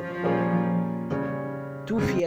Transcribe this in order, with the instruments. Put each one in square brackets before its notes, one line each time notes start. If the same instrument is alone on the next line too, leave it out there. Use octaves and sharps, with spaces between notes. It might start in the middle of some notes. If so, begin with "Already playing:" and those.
Already playing: [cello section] F3 [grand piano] C#4 G4
[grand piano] A#2 G3 A#3 C#4 G#4
C#3 G3 C#4
C#3 G#3 C4